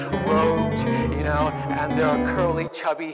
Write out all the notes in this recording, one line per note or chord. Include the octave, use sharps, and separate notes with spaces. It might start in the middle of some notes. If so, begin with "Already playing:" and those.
Already playing: C#3
F2 G3
G#3
G1
A3
G1 A3
A3
C3
A#3
D#2
C#3
C4
C#3 C#4
E1 C#4
D3 B3
C4
D2 B3
D3